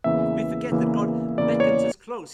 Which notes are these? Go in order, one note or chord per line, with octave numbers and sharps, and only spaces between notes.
E2 C#3 E3 A#3 E5
E2 C#3 E3 A#3
E2 C#3 E3 A#3 D5
C#5